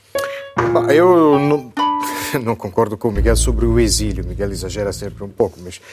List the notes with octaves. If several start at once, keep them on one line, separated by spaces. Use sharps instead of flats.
C#5
A#2
G5
D4 B5
A1 D#2